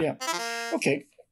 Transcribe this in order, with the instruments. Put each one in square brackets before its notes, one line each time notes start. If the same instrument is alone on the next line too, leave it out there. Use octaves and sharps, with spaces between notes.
[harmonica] C4
E4
F3
A#3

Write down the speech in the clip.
yeah. Okay.